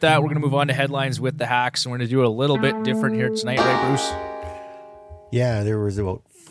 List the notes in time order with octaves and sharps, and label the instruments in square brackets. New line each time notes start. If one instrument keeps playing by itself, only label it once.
[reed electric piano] C3 D#3
[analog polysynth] A3
[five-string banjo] G#3 C#4 F#4 G4 A#4